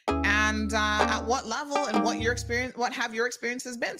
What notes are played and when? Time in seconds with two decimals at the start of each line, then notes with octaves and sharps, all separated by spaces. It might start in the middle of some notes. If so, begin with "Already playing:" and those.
0.08 D#2 E3 C#4 G#4 E6
0.99 A#3 C4 D4
1.75 G4 D7
1.94 G#3 A#3 C4 D#4
2.19 D2 G#2